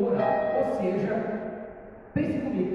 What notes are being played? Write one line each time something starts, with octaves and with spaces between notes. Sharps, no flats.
D#5 E5 G5 G#5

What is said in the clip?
moral. Ou seja, pense comigo,